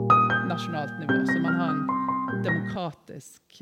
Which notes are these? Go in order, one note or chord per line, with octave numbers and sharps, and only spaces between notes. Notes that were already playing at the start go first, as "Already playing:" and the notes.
Already playing: A#2 G3
D#6
G6
C3 G3 G6
A#6
F6
D#6
C6
C6
A#2 G3 G6
A#6